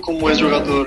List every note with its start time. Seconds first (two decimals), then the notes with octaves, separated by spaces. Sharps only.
0.26 G#3 B3
0.40 F3 G#3
0.54 D#3